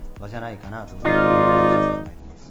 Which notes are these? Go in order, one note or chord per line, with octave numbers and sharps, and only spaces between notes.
G#1 D#4 F4 D5